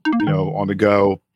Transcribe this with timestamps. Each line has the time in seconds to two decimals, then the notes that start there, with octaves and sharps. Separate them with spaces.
0.05 D#4
0.13 A#3
0.20 D#4
0.27 D#3